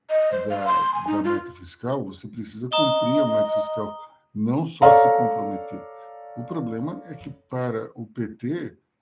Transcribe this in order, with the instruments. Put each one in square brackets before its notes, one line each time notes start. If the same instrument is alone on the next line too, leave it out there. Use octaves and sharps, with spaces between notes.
[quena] D#5
C5
F5
C6
G#5
D#4
F4
[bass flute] D#5 [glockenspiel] A#5 D#6 G7
[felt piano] A4 C#5 D5 F5 A#5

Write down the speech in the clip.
da, da meta fiscal, você precisa cumprir a meta fiscal, não só se comprometer. O problema é que para o PT,